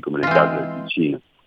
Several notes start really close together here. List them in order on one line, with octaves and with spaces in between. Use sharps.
F4 E3 C4 G#3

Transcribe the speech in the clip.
come nel caso del Ticino.